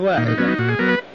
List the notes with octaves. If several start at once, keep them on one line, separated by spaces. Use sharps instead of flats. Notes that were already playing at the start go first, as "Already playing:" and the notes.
A#2 D#4
D#4
F#3 B3 C#4
D#4
A#2 F#4
G#4
F#3 B3 A#4
B4